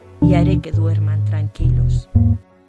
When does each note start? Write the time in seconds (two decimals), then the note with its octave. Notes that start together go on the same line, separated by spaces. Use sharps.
0.22 D2 B2 E3 D4
0.73 G#2
1.59 D#1 B2
2.14 E2 G#2 A#3